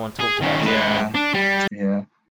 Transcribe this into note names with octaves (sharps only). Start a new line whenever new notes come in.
G#4
D#3 C#4
G#3 B4
D4
G3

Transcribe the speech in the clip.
one talked about it. Yeah. anymore. Yeah.